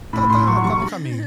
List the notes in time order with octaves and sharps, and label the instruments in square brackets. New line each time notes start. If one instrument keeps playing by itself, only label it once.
[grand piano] A2 B5
A2 C6
F#3 C#6
G3 C#6